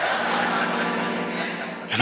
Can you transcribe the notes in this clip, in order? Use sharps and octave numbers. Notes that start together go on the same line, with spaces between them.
F3 G3 A#3 B3 D4